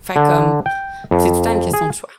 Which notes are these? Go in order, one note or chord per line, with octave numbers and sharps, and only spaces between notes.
D3
G5
F2
G#4